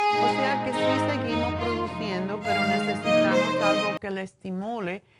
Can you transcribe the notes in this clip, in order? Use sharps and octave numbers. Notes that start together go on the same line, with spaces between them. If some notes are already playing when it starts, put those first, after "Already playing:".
Already playing: G#4
A#2 G#3 C4 D#4
G#2 D#3 G#3 C4 D#4
F2 D#3 A#3 D#4
F4
C3 F3 G#3 D#4
G#2 D#3 G#3 D#4 F5
C3 F3 A#3 D#4 D#5
C5
D#3 C4 D#4 D#5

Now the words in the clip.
o sea que sí seguimos produciendo, pero necesitamos algo que le estimule